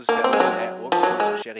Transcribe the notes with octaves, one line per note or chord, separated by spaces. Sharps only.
A#3
C4
G#3
F#3
F3
F#3
G#3